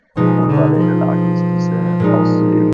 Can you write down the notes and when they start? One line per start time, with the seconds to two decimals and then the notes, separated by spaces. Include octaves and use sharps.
0.17 B2 F3 G#3 D#4
0.47 D3
0.77 F3
2.00 A#2 G#3 D#4